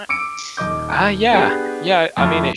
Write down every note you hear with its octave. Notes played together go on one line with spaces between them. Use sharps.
D6 E6 C#7 D7
D#1 D#5 D6 G6
B3 D4 G4 G#4 B4
F2 A3 E4 B5 D6 F6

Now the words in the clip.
it? Ah, uh, yeah, yeah. I mean, it